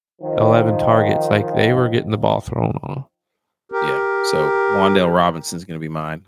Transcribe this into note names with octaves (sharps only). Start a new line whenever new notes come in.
D#3 F3
G4 A#4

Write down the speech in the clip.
eleven targets. Like they were getting the ball thrown on them. Yeah. So Wan'Dale Robinson's going to be mine.